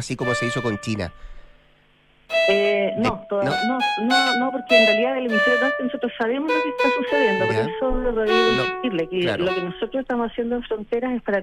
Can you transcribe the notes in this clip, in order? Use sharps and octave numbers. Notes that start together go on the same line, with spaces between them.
D5
E5
F#5
G#5
F#5
E5
D5
B4
B4
A4
F#4
F#4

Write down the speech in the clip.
así como se hizo con China? Eh, no, no, no, no, porque en realidad el hemisferio norte nosotros sabemos lo que está sucediendo, por eso lo digo insistirle, que lo que nosotros estamos haciendo en fronteras es para